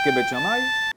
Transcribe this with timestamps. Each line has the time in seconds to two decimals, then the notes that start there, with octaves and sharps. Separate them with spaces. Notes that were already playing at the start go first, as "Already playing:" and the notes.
Already playing: G5
0.35 A5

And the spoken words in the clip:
¿Qué bechamay?